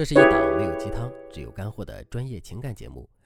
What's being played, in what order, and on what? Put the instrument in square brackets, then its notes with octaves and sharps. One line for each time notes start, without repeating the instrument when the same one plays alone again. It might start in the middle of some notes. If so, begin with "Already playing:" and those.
[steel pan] E4 G4 G#4 B4 C#5